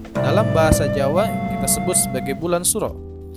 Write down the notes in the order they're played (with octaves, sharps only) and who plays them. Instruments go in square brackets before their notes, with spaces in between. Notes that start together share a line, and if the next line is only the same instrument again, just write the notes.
[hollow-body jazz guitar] C2 [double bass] A2 D#3 [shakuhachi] D5
[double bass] F#3 A3 [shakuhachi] F5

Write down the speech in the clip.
dalam bahasa Jawa kita sebut sebagai bulan Suro.